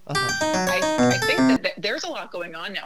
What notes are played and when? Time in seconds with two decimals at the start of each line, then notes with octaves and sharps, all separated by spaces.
0.15 G4
0.29 G5
0.41 D#4
0.54 F#3
0.67 C#5
0.82 D#4
0.98 B2
1.11 G5
1.22 A4
1.38 C3